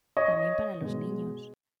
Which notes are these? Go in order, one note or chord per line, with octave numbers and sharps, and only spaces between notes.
C#5 D#5
B2 G#3